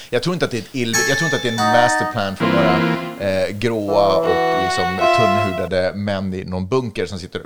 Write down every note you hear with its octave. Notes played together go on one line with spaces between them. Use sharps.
A4 G#5 C#6 A6
D#4 F#4
E3 A#3 C4 F4
E3
F#4
F4 E5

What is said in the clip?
Jag tror inte att det är, ett ill, jag tror inte att det är en masterplan från några eh, gråa och liksom tunnhudade män i någon bunker som sitter.